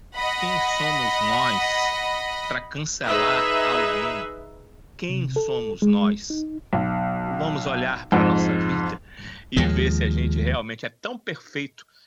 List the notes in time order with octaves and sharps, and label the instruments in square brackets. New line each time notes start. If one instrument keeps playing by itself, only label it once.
[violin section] D#5 F#5 B5
[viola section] D#4 G#4 B4 E5
[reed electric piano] C3
A4
G#3
D#4
[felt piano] B1
F2 G#2
[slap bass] D#2 F3 G#3